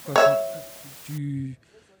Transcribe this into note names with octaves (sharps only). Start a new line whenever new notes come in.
C#5 E5